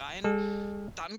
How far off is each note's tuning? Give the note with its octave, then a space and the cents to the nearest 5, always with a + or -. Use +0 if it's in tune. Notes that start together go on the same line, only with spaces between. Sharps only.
G#3 -45 A4 -25